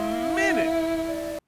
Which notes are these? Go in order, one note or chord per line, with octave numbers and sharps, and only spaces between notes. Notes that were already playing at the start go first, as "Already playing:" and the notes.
Already playing: E4 F5
E5
D5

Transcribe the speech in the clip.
minute